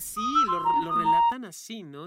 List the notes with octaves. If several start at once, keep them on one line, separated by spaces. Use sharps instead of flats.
D#6
E6
C6
A#5
D#6
A#5